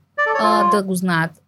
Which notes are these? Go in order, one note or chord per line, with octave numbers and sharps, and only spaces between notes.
D5
A4
C#5
F4